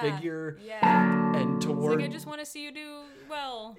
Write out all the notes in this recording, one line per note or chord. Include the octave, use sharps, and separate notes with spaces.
D3 F#3 A#3 A5